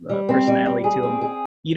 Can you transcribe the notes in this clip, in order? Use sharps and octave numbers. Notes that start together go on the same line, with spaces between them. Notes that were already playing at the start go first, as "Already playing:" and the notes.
G3
C4
G3
G3
G#4
C4
G#4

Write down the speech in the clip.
uh, personality to him. You